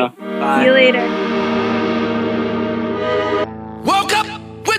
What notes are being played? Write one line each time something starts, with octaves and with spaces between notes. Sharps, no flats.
G3 A#3 D#4
B3 D#4 G#4 B4 D#5